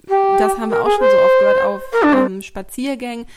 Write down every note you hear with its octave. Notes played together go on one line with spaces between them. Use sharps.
G4
A#4
G#4
C5
A#4
D4
C4